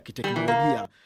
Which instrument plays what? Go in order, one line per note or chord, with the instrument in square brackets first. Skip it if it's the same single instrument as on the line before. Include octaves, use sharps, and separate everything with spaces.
[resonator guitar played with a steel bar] G3
E3
A#3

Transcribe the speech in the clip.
kiteknolojia.